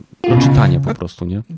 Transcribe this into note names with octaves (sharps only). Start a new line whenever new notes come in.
F4
B2
C#3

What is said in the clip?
no, czytania po prostu, nie?